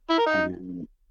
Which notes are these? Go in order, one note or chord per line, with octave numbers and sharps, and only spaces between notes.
E4
A#4
D#4